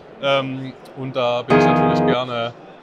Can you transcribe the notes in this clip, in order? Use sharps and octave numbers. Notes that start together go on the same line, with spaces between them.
E2 D#3 F3 G#4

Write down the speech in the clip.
Ähm, und da bin ich natürlich gerne